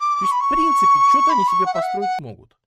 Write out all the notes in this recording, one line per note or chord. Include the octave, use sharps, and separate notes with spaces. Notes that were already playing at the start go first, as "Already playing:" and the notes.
Already playing: D6
C#6
B5
C#6
B5
C#6
F#5
E5
F#5
F#5